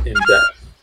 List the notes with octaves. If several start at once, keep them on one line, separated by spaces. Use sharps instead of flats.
F6
G#5
F6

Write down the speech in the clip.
in depth.